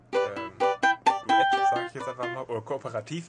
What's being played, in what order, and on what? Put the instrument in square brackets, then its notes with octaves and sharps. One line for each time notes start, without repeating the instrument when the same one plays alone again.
[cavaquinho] G4 B4 D5
E4
G4 B4 D5
E4 G5
G4 A5
D5
E4 G5
G4 D5
F4
B4 D5
F4